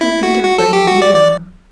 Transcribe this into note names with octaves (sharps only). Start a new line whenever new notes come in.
E4
F#4
F#4
A4
G4
F#4
D5
D5